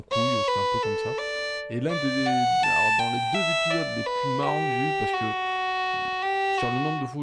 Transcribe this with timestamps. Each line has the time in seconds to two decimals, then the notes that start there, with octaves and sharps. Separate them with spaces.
0.12 C#5
0.48 B4
0.83 A4
1.19 D5
1.91 D5
2.26 F#5
2.63 A5
2.99 G5
3.34 E5
3.71 D5
4.06 B4
4.43 G4
5.13 F#4
6.22 G4
6.58 F#4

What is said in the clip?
couille, c'était un peu comme ça. Et l'un des, alors dans les deux épisodes les plus marrants que j'ai eu, parce que euh, sur le nombre de fois